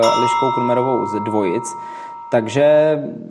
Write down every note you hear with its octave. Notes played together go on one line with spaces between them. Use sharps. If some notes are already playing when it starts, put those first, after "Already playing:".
A#5 B5 D6 E6 C7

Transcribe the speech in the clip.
Liškou Krumerovou z dvojic. Takže